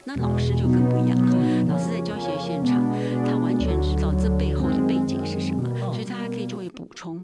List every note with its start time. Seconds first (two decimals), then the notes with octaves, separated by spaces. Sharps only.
0.15 E2 B2 G#3
0.64 B2 F#3 B3 D#4
1.13 B2 F#3 B3 D#4
1.62 F2 C#3 F3 A#3 C#4
2.11 F2 C#3 F3 A#3 C#4
2.61 B2 G#3 B3 D4
3.09 B2 G#3 B3 D4
3.59 D2 D3 F#3
4.09 D2 D3 F#3
4.58 F#2 D#3 G#3 C4
5.07 F#2 D#3 G#3 C4
5.56 B2 G3 A#3
6.06 B2 G3 A#3